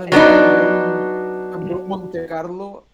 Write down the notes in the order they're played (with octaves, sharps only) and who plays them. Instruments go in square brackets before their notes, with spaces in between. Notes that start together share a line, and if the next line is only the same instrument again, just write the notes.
[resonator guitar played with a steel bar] F#3 B3 D4 D#4